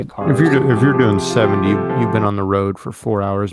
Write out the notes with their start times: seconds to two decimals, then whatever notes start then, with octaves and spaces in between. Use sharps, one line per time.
0.21 C3 G#4
0.34 G4
0.45 F3 F#4
0.57 F#4
0.69 C3 G4
0.77 G#4
0.84 G4
0.94 F3
1.17 C3 G4
1.29 F4
1.42 F3 G4
1.54 G4
1.65 C3 A4
1.89 F3